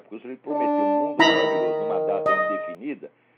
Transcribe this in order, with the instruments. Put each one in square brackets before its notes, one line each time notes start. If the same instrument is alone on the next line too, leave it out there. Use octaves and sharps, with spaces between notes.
[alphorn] D4
[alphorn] D#3 [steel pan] E4 A#5 B5
[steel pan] D#5